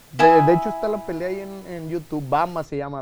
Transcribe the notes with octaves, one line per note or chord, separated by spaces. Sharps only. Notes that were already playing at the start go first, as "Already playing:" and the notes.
E4 E5 G#5 D#6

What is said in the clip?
De, de hecho, está la pelea ahí en, en YouTube. Bama se llama.